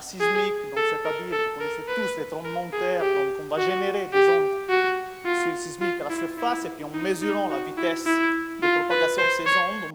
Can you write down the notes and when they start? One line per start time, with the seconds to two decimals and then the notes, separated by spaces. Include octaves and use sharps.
0.20 G#4
0.76 A4
1.05 A#4
1.32 A4
1.60 A#4
1.88 B4
2.45 A#4
2.73 G#4
3.01 G4
3.57 F#4
4.13 G4
4.69 F#4
5.25 F4
5.81 F4
6.10 E4
6.38 E4
6.94 D#4
7.22 D#4
7.50 F#4
7.78 E4
8.06 E4
8.62 F4
8.91 B4
9.18 C5
9.47 C#5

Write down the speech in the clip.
sismique, donc c'est-à-dire, vous connaissez tous les tremblements de terre, donc on va générer des ondes sismiques à la surface, et puis en mesurant la vitesse de propagation de ces ondes, on